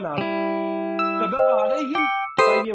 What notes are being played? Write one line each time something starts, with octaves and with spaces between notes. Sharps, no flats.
G3 E4
E6
C5 D#5 G5
G5 D6 C#7
G4 A4 B4 C5 E5 D#6 C7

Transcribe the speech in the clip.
naroda. Fe bega alejhim pa im je